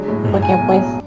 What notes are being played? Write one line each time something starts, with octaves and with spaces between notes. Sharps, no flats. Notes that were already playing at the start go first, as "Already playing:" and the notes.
Already playing: F#3 G#3
A2
A2
F#3 G#5
B1
F#3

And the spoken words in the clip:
porque pues